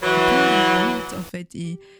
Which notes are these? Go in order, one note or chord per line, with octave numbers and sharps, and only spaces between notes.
E3 F#3